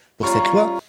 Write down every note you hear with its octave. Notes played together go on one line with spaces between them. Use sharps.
G3 C#4 F4 A#5 C#6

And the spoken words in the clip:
pour cette loi.